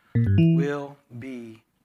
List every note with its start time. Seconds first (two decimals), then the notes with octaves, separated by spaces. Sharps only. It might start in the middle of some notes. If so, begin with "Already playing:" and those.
0.15 A#2
0.27 G2
0.38 E3